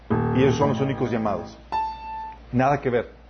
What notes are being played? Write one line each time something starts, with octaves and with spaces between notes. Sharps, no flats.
D#1
A1
A5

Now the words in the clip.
Y ellos son los únicos llamados. Nada que ver.